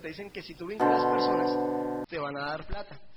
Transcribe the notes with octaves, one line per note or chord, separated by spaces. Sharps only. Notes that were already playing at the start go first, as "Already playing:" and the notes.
B2 D3 C5